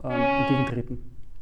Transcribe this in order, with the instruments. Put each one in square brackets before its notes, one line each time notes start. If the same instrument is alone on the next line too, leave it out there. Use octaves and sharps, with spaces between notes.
[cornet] C#4